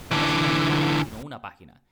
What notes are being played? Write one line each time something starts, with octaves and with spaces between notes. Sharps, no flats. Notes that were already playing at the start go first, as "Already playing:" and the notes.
D3 E3